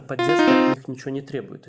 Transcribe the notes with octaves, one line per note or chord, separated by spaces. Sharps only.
F4
F4
D#4
C4